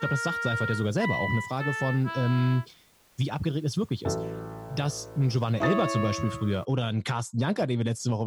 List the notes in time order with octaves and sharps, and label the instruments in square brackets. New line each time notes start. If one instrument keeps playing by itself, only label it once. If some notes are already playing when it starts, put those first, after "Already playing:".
[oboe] A#4
B5
A4
E4
[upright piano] A1 F#3 A4
[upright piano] E4 D#6 A6 [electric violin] C#5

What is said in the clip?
glaube, das sagt Seifert ja sogar selber auch, eine Frage von, ähm, wie abgedreht es wirklich ist. Dass ein Giovanni Elber zum Beispiel früher oder ein Carsten Janker, den wir letzte Woche